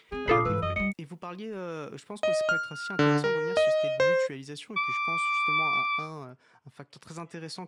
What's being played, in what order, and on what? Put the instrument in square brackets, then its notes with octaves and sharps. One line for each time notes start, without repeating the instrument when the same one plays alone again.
[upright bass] C4 [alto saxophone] G#4
[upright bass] A#1 C#3 [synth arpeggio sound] F4 A4 B5 [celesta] D6 D#6 C7
[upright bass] G#2 E3 [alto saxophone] B4 [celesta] E6
[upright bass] F#2 [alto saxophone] D#5
[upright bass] F#3 G3 [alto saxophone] D#5 [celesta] C#7
[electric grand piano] D#5
F6
D3
A#4
D#5
C5
[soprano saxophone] D6